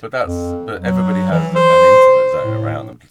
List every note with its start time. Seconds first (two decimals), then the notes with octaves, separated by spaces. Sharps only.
0.25 F2
0.80 F#3
1.31 E3
1.56 C5
2.42 A2